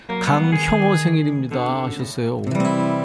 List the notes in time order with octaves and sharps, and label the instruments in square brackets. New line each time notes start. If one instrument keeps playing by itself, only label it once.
[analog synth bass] F#3 [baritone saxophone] A#3
[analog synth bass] G3 [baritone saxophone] B3
[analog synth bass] D#3 [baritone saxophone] G#4
[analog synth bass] B2 [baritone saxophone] D3
[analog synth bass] C#3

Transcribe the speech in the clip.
강형호 생일입니다. 하셨어요.